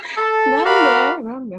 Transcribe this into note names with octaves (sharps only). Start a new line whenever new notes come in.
A4
F#4 A#4 D5 F5 B5